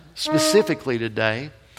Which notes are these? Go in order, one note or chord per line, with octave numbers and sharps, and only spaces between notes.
D#4